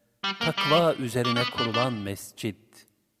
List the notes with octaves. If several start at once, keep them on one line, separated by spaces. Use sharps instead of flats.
G3
A#3
G3
A#3
C#4
B3
D4
D4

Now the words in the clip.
takva üzerine kurulan mescid